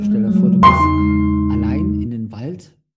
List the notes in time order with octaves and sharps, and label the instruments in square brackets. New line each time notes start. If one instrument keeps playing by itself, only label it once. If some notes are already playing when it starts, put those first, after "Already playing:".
Already playing: [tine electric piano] G#3
A3
F#3
C#3
[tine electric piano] E2 [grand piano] C6
[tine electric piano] D#4
G#3